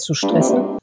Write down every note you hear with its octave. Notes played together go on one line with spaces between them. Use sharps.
G2
A#2
C3
G2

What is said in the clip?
zu stressen.